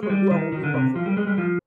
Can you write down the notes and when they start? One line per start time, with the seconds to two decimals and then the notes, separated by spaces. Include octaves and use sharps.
0.03 G#3
0.10 G3
0.31 D#3
0.52 D#3
0.63 D3
0.74 C3
0.96 F3
1.06 G3
1.17 G#3
1.27 G3
1.38 F3